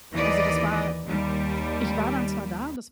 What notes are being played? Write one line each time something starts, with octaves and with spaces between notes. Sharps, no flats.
D#2 E3 D5 D#5
D#2 G3